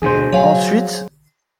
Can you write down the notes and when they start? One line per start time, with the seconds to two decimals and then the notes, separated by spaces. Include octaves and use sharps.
0.02 D2 B2 G#4 C5
0.32 F#3 C#5 F5 G#5